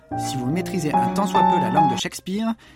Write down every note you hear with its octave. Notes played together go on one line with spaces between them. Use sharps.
A#1 G5
F3
F#3 G#5
F#3 A5
G#5